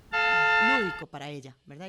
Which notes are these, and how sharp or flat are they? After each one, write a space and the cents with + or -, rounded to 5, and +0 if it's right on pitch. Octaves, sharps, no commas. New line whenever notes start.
A4 -25 F5 +0 A5 +20